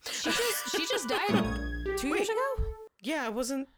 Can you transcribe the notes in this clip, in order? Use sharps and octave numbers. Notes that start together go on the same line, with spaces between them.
B5 D6 F#6
A#2 G3 A3 C#5 C#6 D#6
A#1 G#6
G4
A4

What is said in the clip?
She just she just died two years ago. Yeah, it wasn't.